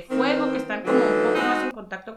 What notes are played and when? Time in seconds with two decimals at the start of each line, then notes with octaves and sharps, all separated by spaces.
0.10 D#3 E3 C4
0.85 D3 E3 F#3 A3 D#4
1.34 G#3 C4 D#4 F#4